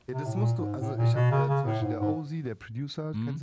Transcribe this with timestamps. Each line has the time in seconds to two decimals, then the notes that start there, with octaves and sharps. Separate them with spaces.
0.13 C3
0.27 A2
0.36 A#2
0.58 G#2
0.80 A2
0.97 A#2
1.14 B2
1.31 C#3
1.49 C#3
1.66 A2
1.82 G#2
1.99 G#2